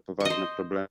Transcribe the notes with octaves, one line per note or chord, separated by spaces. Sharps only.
C5 D#5 C#6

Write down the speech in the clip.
poważne problemy